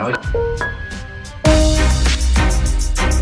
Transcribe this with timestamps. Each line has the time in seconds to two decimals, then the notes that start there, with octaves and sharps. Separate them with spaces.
0.13 F#6
0.34 A#4
0.61 G#6
1.44 D#4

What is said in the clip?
No?